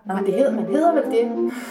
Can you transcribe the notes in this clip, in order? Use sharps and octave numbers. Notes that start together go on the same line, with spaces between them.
G#3
G4
C#5
A3
G4
D#4
B4
C4
A#3
F4